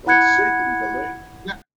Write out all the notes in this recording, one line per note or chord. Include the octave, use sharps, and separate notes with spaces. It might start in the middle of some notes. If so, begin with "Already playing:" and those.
E4 F#5 B5 F#6 G#6 C#7